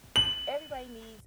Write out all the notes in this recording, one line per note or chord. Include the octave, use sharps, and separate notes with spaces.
F#7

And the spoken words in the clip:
everybody needs